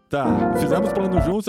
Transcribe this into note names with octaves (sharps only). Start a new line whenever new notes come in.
C2 A#2 F3 A#3 D#4
F4
B4
C#5
D5
E5